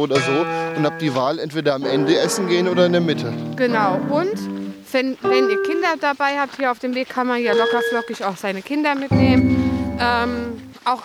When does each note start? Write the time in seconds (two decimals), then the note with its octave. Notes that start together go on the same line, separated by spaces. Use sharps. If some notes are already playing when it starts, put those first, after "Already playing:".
0.15 E3
1.82 C#4 G4 A#4
2.23 A3 A4 A#4 C#5
2.70 B2 F3
3.09 A#2 D#3
3.67 D#2 G#2 D3 C4 D5
4.32 G2
5.24 G4
7.46 A#4 G#6
9.11 E2 G#2 E3 G3 C4 C#7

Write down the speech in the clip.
oder so und habt die Wahl, entweder am Ende essen gehen oder in der Mitte. Genau. Und wenn, wenn ihr Kinder dabei habt, hier auf dem Weg kann man ja locker flockig auch seine Kinder mitnehmen. Ähm, auch